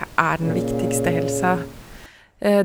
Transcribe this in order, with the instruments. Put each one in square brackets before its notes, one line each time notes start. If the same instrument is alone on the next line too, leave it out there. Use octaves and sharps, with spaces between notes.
[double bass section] A#2 [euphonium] C#3